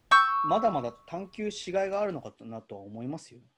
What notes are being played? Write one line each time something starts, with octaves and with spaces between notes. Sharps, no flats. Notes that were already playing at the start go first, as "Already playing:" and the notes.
C#6 E6 G6